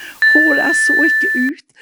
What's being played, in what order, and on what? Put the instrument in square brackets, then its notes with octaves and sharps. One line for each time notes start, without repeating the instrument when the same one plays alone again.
[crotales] A6